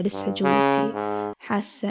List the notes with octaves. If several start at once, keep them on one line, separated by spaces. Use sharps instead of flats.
G2
C#3
G#2